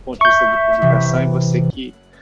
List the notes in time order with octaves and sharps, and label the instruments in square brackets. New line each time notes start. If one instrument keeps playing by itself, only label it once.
[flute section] E5 [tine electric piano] C#6 G6
[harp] C3 E3